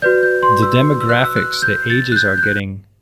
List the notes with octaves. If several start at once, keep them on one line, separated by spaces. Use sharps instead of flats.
F#4 B4 D5 G6
G6
C6
E6
E6
F#6
E6
F#6
G6
A6
F#6
G6
G6
F#6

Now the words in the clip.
The demographics, the ages are getting